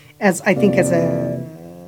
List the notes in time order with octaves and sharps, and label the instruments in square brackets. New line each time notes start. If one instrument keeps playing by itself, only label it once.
[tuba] F2 [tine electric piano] C3 A#3 [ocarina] D5